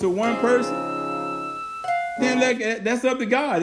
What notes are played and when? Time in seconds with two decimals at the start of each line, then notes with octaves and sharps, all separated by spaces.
0.23 C#3 F3 C4 D#4 G#4 E6
1.84 F5 F#5
2.19 G#1 C#3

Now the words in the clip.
to one person, then let, that's up to God.